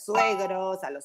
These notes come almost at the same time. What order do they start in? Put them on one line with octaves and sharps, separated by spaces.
B5 G5 E6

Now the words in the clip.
suegros, a los